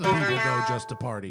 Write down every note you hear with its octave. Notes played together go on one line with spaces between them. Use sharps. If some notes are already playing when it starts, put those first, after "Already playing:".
F#3
A3
G3
F#4
A3